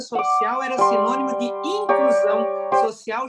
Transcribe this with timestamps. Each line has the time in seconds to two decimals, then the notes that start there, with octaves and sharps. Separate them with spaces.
0.15 F#5 D6
0.78 G3 C6
1.89 G4 C#5 D5 A#5
2.72 G4 C5 G5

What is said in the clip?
social era sinônimo de inclusão social